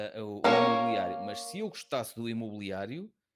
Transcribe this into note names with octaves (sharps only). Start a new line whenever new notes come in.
A#3 C#4 A#4 C#5